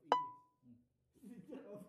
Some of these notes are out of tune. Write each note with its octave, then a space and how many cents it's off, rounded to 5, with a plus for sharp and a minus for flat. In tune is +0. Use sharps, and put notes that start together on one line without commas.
B5 +10